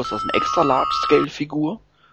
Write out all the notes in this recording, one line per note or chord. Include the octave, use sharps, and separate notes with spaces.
E6
E6
D#6
C#6
D6
D#6
E6